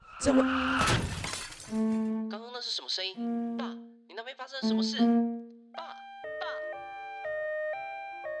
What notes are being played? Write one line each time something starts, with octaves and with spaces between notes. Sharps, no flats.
C4
A3
A#3
A3
A#3